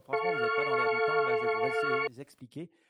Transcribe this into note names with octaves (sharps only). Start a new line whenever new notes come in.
A4 F5 C#6